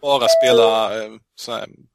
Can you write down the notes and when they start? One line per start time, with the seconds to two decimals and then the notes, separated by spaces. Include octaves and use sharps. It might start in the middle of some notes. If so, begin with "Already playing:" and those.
0.27 E5
0.52 A#4
0.67 G5